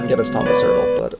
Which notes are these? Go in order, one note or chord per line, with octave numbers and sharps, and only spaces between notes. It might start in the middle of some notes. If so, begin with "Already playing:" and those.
Already playing: C#2 C#3 F#3 B3 C#5 F5
C#5
B4 D5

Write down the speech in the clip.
and get us Tomas Hertl, but